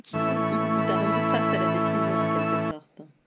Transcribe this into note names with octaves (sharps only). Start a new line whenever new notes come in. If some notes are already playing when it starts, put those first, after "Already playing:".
A2 E3 A3 C#4 E4 E5
C#6
C#6
B5
C#6
E6